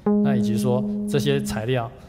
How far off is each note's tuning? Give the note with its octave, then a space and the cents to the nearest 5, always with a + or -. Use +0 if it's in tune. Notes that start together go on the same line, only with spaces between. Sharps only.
G#3 -5